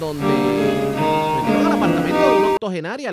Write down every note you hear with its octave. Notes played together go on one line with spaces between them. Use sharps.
D3 G3 A#3
C#3 G#3 G#4
D#3 D#4
G#3 A#3 D4
F2 E3
D#4 G4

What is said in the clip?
donde se metieron al apartamento de una octogenaria,